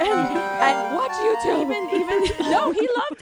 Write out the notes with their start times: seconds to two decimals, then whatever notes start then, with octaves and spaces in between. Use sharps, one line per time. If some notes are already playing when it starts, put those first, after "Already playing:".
Already playing: C4
0.10 F#5
0.22 G3
0.35 G5
0.59 A#3 F5
0.84 G5
0.96 F#4
1.09 A5
1.33 A#3 A#5
1.52 B5
1.70 A#3 C6
1.89 C6
2.07 D#4 B5
2.26 A#5
2.44 G#3 A5